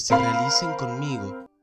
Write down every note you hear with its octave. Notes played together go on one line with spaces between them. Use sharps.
C4 A#4 F5 B5